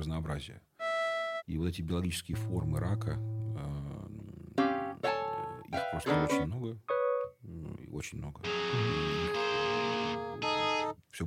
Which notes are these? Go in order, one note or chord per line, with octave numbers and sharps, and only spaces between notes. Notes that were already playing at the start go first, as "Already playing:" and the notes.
E5
A2
C4 C#4 G4 F5
A4 C#5 F5 F#5 G#5 A5
B4 E5 F5 G5
D#3 B3 D4 F4 G#4 A4
B3 C#4 B4
B4 C#5 C#6 D#6
F2 F#3 G#4
A#2 A#3 C5
D#4 G#4 A4